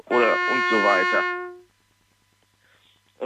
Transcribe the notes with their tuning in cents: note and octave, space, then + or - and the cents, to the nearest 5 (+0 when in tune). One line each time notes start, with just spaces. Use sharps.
F4 +40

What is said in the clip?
oder und so weiter. Äh,